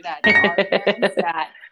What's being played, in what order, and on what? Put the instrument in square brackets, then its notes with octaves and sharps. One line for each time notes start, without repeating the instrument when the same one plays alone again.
[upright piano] A#6
C#7
A#6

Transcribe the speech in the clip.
that there are parents that